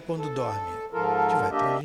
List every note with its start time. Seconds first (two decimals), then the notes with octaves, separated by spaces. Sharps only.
0.18 A4
0.93 G#2 F3 F4 A4 A#4
1.51 A#3 D4 G4 D#5 E5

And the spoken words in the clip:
quando dorme? A gente vai para onde a